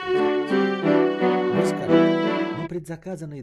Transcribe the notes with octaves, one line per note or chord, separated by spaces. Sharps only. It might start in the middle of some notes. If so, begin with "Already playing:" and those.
Already playing: F#4
D3 A3 D4
G3 C4 G4
E3 G3 D4 F#4
F#3 B3 D4
E3 G3 D4
E3 G3 B3 E4
F#3 A3 D4